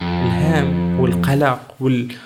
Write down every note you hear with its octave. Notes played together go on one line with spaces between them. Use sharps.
F2